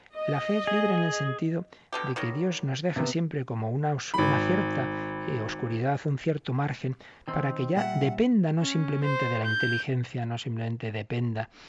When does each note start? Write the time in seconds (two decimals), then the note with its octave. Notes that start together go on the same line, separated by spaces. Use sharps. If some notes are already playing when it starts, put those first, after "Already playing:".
0.15 D#5
0.67 G#4
1.93 B2 D3 G4
2.16 D#3 F#3 G3
2.96 C3 B3
4.14 G#1 B5
7.28 D#3 C4
7.76 A#2 G3 E5 F#5
8.60 C#4
9.03 C5
9.45 G6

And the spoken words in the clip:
La fe es libre en el sentido de que Dios nos deja siempre como una, una cierta eh, oscuridad, un cierto margen, para que ya dependa no simplemente de la inteligencia, no simplemente dependa